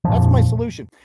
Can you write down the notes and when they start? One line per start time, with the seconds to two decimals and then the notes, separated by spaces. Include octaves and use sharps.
0.04 F3
0.09 A#2
0.14 F2